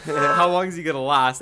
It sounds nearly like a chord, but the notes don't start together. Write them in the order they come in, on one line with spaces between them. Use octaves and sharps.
A4 C5 C#5